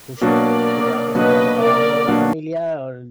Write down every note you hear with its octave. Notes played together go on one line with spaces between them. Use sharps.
B2 F#3 A#3 D4 F#4 A#4 D5
B2 F#3 A#3 D4 F#4 B4 D#5
A#4 D5
B2 F#3 A#3 D4 F#4